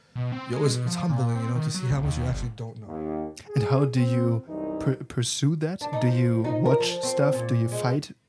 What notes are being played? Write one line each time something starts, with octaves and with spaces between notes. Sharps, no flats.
B2
C4
G#3
B2
F3
A#2
C4
D#3
F#3
A#1
D#2
G1
D#2
G#4
C4
C2 F#2 E3 D#4
D4
D#4
F3
D#4
A#4
F3
C4
A#2
G#3